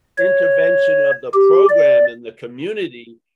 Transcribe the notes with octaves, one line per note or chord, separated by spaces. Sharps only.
C#5
G4
D5